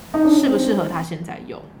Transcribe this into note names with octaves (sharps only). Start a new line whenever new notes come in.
D#4
D4
C#4
C4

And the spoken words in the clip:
适不适合他现在用，